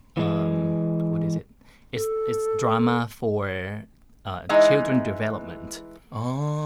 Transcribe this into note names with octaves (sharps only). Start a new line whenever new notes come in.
E3 G#3
A4
E3 G#3 D#4 E4 D#5